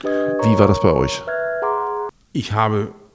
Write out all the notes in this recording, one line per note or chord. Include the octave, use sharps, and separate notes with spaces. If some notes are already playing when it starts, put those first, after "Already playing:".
D4 G4 B4 D#5 D#6 G#6
A#4 C#5 A#5 C#6
B4 E5 F6 F#6 G#6
G#4 F#5 A#5 C6 D6